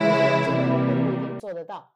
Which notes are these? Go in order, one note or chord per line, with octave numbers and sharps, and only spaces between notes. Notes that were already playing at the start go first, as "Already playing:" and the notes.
Already playing: C#3 E3 G#3 E4
C3 E3 G3 A#3